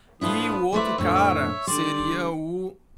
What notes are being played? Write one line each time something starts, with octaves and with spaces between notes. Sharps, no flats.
A2 F3 B3 D4 E4 D#6
A3 E4 B4 C5 D5 E5
F2 A2 D3 C#5 E5
D3 G3 D5 C6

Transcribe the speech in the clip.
E o outro cara seria o